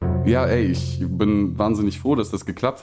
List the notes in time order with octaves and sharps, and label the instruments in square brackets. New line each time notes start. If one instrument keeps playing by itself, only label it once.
[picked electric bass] F2 C3 F#3